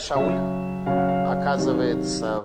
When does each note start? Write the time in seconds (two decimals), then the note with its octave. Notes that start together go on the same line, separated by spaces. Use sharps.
0.15 C#3 F#3 E5
0.86 C#3 F#3 F5
0.97 F#5
1.08 F5
1.57 C3 D#3 F#3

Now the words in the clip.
Шауль оказывается